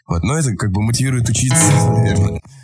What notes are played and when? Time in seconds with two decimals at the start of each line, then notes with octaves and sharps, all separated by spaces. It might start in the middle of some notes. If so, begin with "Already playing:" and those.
1.51 E3
1.61 G#2
1.70 E2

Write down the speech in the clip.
Вот, но это как бы мотивирует учиться, наверное,